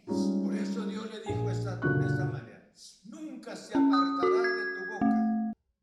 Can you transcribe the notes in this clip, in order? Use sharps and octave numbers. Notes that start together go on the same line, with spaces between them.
G3 G#3 C#4 D#4 F4
A#1 G#4 G#5
F#1 A#2 D3 F#4 C#6 F#6
C#4
D#6
F#4
G#6
A3